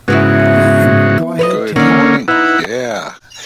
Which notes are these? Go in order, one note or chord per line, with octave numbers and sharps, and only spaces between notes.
G#2 C#3 B3 C#4 E4 F#4
B4 C#5 D#5
D3 A#3 C#4 D5
B3 D#4 E4 F#5